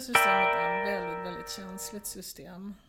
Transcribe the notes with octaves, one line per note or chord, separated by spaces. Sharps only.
A#4 D5 E5 G5 B5